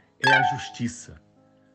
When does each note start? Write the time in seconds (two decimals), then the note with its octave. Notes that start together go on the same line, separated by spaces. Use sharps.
0.24 G#6
0.27 A5
0.30 G6
0.33 G5
0.36 F#5